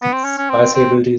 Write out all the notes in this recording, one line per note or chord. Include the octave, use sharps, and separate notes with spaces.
B3
C4
C#4
C#4
C4
C4
C4